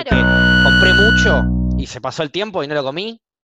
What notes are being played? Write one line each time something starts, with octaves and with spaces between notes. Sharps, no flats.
B1 F#6